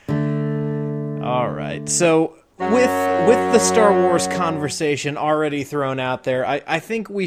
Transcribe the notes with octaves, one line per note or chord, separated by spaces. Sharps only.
D3 A3
F#2 F#3